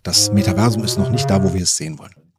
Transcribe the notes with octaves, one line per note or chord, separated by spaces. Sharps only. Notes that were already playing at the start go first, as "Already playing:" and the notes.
G#2
A2
A#2
B2
C3
C#3
C3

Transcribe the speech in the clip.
Das Metaversum ist noch nicht da, wo wir es sehen wollen.